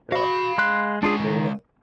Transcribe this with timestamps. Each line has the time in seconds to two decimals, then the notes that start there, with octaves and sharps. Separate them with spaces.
0.12 F#4 F5 B5
0.58 G#3 C6 F#6
1.03 G#3 C#4 D4 F4 G#4
1.20 D#3